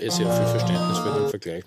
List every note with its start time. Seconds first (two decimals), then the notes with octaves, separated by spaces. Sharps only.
0.09 F3
0.25 A#2
0.42 A#3
0.58 F3
0.75 D#4
0.91 A#3
1.08 C#3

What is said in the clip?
eh sehr viel Verständnis für den Vergleich